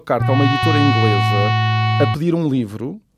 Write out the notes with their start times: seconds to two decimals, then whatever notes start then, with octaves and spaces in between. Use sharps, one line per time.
0.20 A#2 F#4
0.63 A2